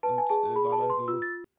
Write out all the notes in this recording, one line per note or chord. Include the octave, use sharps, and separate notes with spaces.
B4 A5
G#5
G#4 A5
G#4 B5
A5
B4
C6
F4 E6
A6